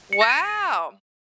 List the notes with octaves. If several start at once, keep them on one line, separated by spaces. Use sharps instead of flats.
C#7
A#6
D#7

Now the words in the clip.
Wow.